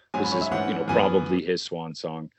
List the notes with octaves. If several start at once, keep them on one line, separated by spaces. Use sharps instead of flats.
G#2 F#3 C#4 G#5
B5
C#5
E5
G#2 E3 C#4 F#5
F#2 E3 B3 G#5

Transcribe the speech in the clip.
This is, you know, probably his swan song.